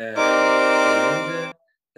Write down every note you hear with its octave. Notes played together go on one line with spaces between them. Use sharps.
C4 D#4 G4 A#4 C5 D5 D6